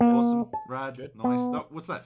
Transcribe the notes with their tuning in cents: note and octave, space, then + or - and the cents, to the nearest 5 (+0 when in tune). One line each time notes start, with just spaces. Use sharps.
A#3 +30
A5 -30
B3 +5